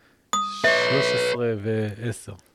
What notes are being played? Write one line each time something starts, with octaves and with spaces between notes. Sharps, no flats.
D#6
B4 C#5 E5